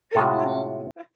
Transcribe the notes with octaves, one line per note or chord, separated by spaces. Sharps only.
A2 C3 G#3 F4 F#4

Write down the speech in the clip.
Uhum.